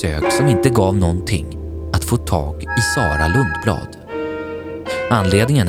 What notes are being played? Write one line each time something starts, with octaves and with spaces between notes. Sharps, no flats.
F4 C#5 G5
G#5 A#5 E6 G#6
D#4 A#4
C5 F#5
B4 E5